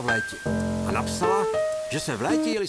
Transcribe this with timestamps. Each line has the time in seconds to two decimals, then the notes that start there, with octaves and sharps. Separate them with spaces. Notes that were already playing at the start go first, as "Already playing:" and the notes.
0.08 G6
0.46 F1
1.23 A4
1.54 D#5
2.29 D#4